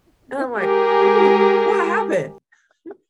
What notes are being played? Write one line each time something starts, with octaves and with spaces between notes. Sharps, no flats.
G#3 G4 G#4 A#4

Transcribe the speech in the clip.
and I'm like, what happened?